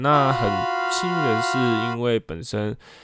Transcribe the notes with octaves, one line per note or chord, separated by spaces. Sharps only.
F4 F#4 F5 B5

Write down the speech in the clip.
那很幸运的是，因为本身。